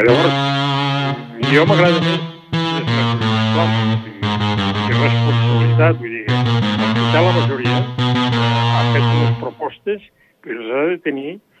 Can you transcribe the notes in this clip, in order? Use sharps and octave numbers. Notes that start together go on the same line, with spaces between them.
C3
C#3
C#3
D3
D#3
F3
E3
E3
A#2
A2
G#2
G#2
G2
G#2
A#2
B2
A#2
G#2
A2
A#2
B2
B2
B2
A#2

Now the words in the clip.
Llavors, mm, jo m'agrada més les majories clares i, i responsabilitat. Vull dir que el qui té la majoria eh, ha fet unes propostes, però s'ha de tenir,